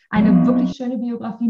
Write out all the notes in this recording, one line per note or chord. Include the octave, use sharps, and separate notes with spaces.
F#3 G3 B3 C4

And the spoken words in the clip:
Eine wirklich schöne Biografie.